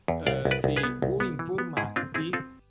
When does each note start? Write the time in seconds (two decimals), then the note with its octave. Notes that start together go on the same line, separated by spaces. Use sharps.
0.08 E2
0.27 C2 D5 F5
0.45 C2
0.51 B4 D5
0.64 C2
0.76 G#4 B4
0.83 B3
1.02 C2
1.20 B3
1.39 E3
1.58 B3
1.77 G#2 E4 G#4
1.96 C4 D4 F4
2.14 C4 E4 G#4
2.33 C4 F4 A4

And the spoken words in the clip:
eh, se vuoi informarti,